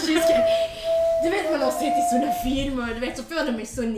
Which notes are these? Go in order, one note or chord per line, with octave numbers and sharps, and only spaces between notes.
E5
E5
D#5
D#5
F5